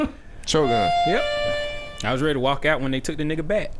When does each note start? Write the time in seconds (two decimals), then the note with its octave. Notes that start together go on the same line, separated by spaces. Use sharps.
0.65 F5
1.17 D5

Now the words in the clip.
Shogun. Yep. I was ready to walk out when they took the nigga back.